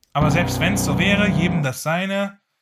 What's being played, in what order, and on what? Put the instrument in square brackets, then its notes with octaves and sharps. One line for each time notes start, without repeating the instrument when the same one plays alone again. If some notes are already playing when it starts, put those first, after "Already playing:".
[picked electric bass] B1 F#2